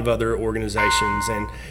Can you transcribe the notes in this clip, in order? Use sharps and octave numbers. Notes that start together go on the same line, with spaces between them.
A#5 C6 F#6 C7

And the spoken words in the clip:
of other organizations. And